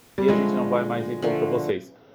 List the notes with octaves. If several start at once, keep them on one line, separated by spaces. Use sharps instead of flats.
G3
D3 F3 G#3 A3
D3 F3 A3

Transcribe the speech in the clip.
e a gente não vai mais ir contra vocês.